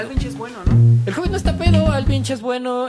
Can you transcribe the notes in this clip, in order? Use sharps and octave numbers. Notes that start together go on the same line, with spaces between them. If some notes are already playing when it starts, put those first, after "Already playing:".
C#3
C3
A#2
F2
F2
G2
G#2
G#2